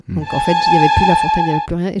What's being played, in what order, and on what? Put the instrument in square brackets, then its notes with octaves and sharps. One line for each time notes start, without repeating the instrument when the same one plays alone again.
[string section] G#5 A5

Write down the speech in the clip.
Hmm. Donc en fait, il n'y avait plus la fontaine, il n'y avait plus rien, et